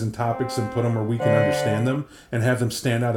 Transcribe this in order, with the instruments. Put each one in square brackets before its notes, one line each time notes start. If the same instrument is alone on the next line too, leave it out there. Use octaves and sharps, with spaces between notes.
[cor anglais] C4
[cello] D3 [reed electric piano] C5 D5 [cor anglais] F#5